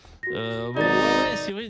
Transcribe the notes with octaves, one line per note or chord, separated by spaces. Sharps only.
F#4 A#6
G#1 B2 D#4 D5 A6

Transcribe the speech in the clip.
Euh, ouais, ouais, c'est vrai.